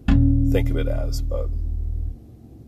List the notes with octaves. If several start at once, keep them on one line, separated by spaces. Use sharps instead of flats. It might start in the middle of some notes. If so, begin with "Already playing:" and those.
D#1 C#4